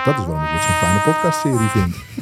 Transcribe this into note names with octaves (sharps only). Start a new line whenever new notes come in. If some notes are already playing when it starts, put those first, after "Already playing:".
Already playing: C4
D#4
C4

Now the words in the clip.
Dat is waarom ik dit zo'n fijne podcastserie vind.